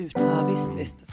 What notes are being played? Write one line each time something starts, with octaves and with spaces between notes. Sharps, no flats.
D3 G3 B3 B4